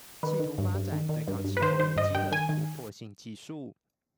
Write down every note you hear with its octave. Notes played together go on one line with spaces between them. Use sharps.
D#3 B4
D#3
G2
G2
D#3
D#3
G2
G2
B4
D#3 C5
D#3 C5
G2 D#5
G2 G5
D#3 G#5
D#3